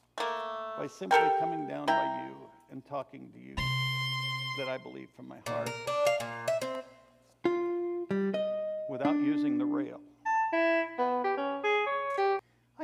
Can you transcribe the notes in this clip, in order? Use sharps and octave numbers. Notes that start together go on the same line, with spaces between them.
A3 A#3
G4 A4 A#4 G5
E4 G5 A#5
C3 C6
A#2
A#4
D4
F5
A#2
E5
C4
F4
G3
D#5
D4
A5
E4
B3
G4
C#4
G#4
C#5
G4